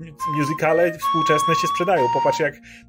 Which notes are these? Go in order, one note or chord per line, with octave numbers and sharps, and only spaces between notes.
C6
D#5
C#6
A#5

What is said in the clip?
Musicale współczesne się sprzedają. Popatrz jak